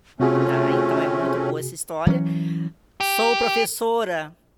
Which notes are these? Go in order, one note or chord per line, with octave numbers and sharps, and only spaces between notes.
C3 A3 C4 C#4 F4 F#4 G#4
E3 F#3 C4 C#4
G4